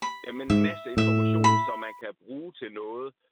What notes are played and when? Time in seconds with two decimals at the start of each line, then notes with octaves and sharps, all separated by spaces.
0.02 B5
0.50 G#2 E5
0.97 A2 E5
1.44 B5